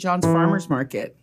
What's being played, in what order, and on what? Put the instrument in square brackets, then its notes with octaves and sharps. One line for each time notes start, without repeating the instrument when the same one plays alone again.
[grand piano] E3